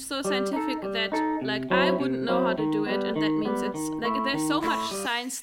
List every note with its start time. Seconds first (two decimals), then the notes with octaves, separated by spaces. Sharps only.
0.25 G3
0.53 D#4 A4
0.83 G3
1.12 D#4 A4
1.41 C3
1.70 F#3 C4 E4
2.00 C3
2.28 F#3 C4 E4
2.58 D#3
2.86 G3 B3
3.16 D#3
3.45 G3 B3
3.74 D#3
4.04 A3 E4
4.34 D#3
4.62 A3 E4
4.91 G3